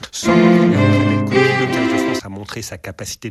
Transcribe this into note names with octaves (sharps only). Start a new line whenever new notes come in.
E3 F3 A3 A#3 F4
G#2 C3 D4 C5
C3 C4 G4 G#4
C4 E4 F4 G4